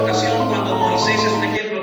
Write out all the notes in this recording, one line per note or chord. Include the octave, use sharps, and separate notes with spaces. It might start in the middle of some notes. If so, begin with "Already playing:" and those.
Already playing: A2 C#5 D#5
D#4 F#5
F5
C4 C6
A3 A#5
A5
A#5
A2 C6
C6
D#4 A#5